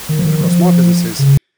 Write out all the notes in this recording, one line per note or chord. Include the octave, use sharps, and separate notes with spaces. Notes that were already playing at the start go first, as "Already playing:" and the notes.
D#3
F3
D#3
F3
C#3